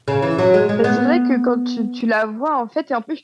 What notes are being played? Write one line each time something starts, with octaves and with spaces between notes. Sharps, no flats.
C#3
E3
F#3
G#3
G#3
B3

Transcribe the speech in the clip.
Ouais. Bah, c'est vrai que quand tu, tu la vois, en fait, et en plus, je